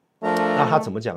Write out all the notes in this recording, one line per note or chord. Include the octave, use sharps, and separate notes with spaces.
F3 A3 D4 A#4 A#5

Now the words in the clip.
那他怎么讲？